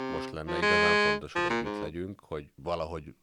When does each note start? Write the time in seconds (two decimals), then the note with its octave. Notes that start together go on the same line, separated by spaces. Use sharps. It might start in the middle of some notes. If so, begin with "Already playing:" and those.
Already playing: C3
0.48 F3
0.62 G#3
1.35 F3
1.50 A#2
1.65 G#2